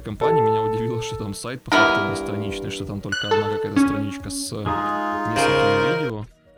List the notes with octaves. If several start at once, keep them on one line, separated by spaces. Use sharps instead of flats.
A4
G2 E3 B3 A#4
F#6
A4
C#4
G#3 D#4 F4 G#4 A#5
C#3 A#4 C5